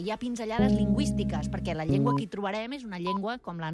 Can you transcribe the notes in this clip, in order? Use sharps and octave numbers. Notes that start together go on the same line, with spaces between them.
C2 G#3
C#3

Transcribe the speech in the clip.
Hi ha pinzellades lingüístiques perquè la llengua que hi trobarem és una llengua com la